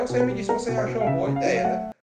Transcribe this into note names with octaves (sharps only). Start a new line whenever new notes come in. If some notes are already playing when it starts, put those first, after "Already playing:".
B2
B4
G3
B3 A#4
B2
C5
B2
F5
C#3 E5
C#3
F5
F#3
F5
A3 F#5